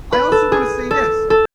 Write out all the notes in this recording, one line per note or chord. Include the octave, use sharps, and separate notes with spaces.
B4
A4
G#4
A4
A4